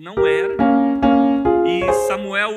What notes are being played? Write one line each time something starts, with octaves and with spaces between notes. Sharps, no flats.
G4 A#4
A#3 C#4
A#3 C#4
F4 G#4
C#5
G#4 C5